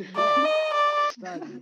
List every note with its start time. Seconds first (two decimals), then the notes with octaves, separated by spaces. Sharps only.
0.16 D5
0.45 D#5
0.74 D5